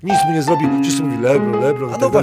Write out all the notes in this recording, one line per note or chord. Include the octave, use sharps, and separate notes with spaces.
G5
A5
C#3
G#3
G#4